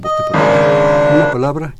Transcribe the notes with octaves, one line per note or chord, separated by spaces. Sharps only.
D#5
G#1 C#3 D4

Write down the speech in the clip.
bote pronto. Una palabra